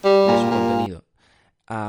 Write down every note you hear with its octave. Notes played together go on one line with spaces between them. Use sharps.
G3
A#2
A#2